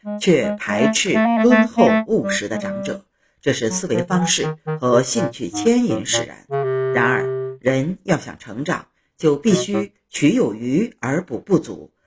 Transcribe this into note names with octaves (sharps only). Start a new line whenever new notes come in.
G#3
G#3
G#3
A3
A3
A#3
A3
A3
A#3
A3
G3
G#3
G3
F#3
F3
D#3
E3
D#3
D#3
C3
A#2
G#2
A2
A#2
C#3
C3
C3
B2
A2